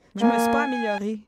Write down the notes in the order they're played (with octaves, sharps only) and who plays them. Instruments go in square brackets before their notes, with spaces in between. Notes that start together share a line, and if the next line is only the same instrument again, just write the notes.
[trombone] A#3 [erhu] G#5